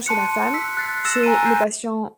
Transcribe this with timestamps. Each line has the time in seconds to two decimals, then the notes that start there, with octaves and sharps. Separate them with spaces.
0.06 A5 C6 F#6 C#7
0.54 E6 F#6 B6
0.77 F#6 A6 C7
1.05 E6 A6 A#6 E7
1.23 G#5 A#5 F#6 D#7
1.45 G6 C7 D#7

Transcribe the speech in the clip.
chez la femme, chez le patient